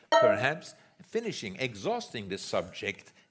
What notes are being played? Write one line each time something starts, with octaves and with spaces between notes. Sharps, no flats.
D#4 E5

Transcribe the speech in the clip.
perhaps finishing, exhausting the subject